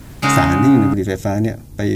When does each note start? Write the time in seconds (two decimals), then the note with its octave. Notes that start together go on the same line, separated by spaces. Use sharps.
0.22 C#3 G#3 D#4 F#4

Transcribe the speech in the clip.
สารที่อยู่ในบุหรี่ไฟฟ้าเนี่ยไป